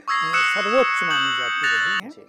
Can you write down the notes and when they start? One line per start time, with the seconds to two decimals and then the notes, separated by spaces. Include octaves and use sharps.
0.08 C#6 D#6 E6 G#6 A#6 C7
0.33 D#6 E6 F#6 C#7 E7 F#7
1.10 D#6 G6 F#7
1.63 F#6 A6 A#6 F7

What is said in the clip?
सर्वोच्च मानी जाती रही हैं।